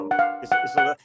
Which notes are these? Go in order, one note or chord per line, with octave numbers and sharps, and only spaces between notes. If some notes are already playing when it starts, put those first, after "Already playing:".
Already playing: D4 G4 A#4 C#5
F#5
F5
F#5
F#5